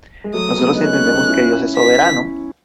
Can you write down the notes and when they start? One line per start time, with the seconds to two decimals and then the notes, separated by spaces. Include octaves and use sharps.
0.24 G#3
0.34 F#3 A3 D#6
0.57 G#3 B3
0.74 D#4
0.81 A3 C#4 F#6
0.92 A3 C#4
1.04 B3 D#4
1.17 A3 C#4
1.28 C#4 E4
1.76 B6